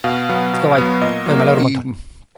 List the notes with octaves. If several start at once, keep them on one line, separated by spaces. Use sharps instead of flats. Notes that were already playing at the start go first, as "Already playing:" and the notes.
B2 F5
F#3 B3
B2
F#3 B3
A#2 D#5
F#3 A#3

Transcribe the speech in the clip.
Qué guay. Pues me alegro un montón.